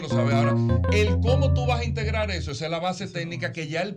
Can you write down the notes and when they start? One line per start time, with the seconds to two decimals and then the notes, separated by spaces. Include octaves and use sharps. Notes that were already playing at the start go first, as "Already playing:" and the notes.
0.10 A#2 C5
0.18 C#5
0.31 A#2
0.44 C#5
0.51 A#2
0.69 F2 C5
0.84 C5
0.88 F2 B4
1.07 F2 B4
1.27 C#3 D5
1.46 E2
1.65 E2
1.85 C#3
2.04 E2
2.23 E2